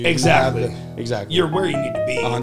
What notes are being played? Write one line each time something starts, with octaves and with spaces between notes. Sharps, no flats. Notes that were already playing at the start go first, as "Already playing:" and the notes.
E2 B2 F#5
G#2 F3 G#5
E5
D#5
A#4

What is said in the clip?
you Exactly. the- exactly. You're where you need to be. 100%.